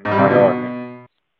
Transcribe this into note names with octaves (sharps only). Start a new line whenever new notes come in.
G#2
G3
C3
D3
B2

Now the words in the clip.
maior, né?